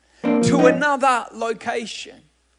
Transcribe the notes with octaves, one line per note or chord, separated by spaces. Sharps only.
A#3 C4 D4
F3
G#2 C#4 D#4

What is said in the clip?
to another location.